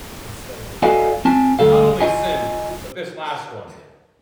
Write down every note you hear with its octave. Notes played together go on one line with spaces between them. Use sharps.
F#4 A4 D5 D#5 F5 G#5
C4 G#5 A5
D2 G3 A4 F5
F4 D#5 G#5